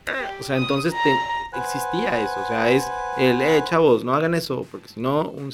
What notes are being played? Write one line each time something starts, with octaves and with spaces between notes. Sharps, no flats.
G4
D#6
A#5
B4 C5 F#5 G#5 F#6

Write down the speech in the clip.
O sea, entonces te- existía eso, o sea, es el, eh, chavos, no hagan eso, porque si no, un